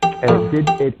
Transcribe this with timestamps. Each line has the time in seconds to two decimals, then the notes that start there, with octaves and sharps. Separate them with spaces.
0.03 G4
0.28 F2
0.67 G4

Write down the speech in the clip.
And it did it.